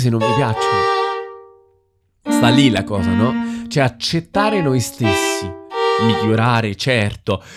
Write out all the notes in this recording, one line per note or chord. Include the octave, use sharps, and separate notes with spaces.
A4 C#5
G4 A#4
A#3 D4
A#3
C#4
E4 G4
G4 A#4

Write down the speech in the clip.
se non vi piacciono. Sta lì la cosa, no? Cioè accettare noi stessi Migliorare, certo,